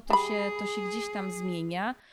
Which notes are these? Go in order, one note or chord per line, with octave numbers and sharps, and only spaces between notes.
G3 G#4 B5